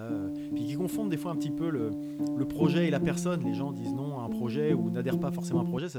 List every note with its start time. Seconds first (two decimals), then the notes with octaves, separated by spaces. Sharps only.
0.09 D3
0.51 D3
0.92 D3
1.35 D3
1.77 D3
2.19 D3
2.61 F3
3.02 F3
3.44 C#4
3.86 C#4
4.27 A3
4.69 F3
5.12 F3
5.53 F3